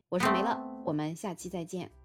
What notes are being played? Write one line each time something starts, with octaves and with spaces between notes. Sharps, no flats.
A3 B3 C4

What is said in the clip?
我是梅乐，我们下期再见。